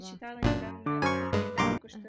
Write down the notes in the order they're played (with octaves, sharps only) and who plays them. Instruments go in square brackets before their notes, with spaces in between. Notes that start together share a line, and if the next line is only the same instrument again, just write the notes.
[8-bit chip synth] G1 A#2 D4 [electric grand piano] F#2
[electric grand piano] D3 D6
[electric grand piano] F#2 C5 F6 [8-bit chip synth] G#5 C#6
[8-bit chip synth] G2 G#3 [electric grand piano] B4
[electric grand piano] B1 G2 A#3 [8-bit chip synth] A#5 C6 D6